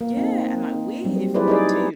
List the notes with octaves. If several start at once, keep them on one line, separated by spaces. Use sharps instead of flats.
A#3
C4 D#4
F#3 G3 C4
E4 G4 G#4 B4 C5 D5
D#4 G#4 D5